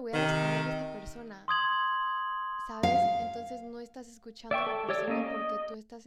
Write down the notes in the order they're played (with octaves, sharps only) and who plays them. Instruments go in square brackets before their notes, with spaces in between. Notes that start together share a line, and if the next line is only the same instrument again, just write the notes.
[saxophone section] C3 D#3
[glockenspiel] C6 D#6 G#6 F#7
[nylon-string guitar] F5
[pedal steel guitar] D5 E5 G5 C#6
A4
G4 A4 C#5 D5 E6
A#3 C#4 D#5
D#5